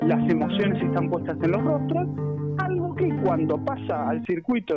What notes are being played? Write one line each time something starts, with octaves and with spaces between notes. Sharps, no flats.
D3 A#3
G2
G2 F3
G3
D3 G#3
A#3
D3 C4
G2
G2
D3
A#3
D3 C4
G2
G2
D3
D3
G2
G2
D3
D4
G#2 C4
G#2
G#2
G#2
G#2 A#3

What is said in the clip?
las emociones están puestas en los rostros, algo que cuando pasa al circuito